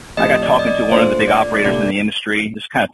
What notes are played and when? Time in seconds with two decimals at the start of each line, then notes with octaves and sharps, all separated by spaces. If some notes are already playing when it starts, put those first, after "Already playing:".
0.17 A2 F3 A3 C4 G4 D#5
0.43 D5
0.59 D#5
0.67 D5
0.91 A#2 A3 D4 F4 C5
1.28 D5
1.64 C2 A#2 A3 D4 G4 D5